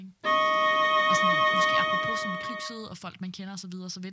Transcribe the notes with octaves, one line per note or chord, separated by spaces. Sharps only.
D#5 C#6